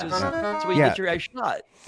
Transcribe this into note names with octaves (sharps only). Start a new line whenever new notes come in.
F#3
C#4
E4
G#3
D#4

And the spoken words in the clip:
just Yeah. that's where you Yeah. get your guy shot.